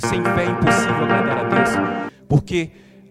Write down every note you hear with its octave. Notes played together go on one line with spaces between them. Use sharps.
A#2
G3 A#3
A#2
G3 A#3
A#2
G3 A#3
A#2
G3 A#3
G2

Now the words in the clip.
sem fé é impossível agradar a Deus, porque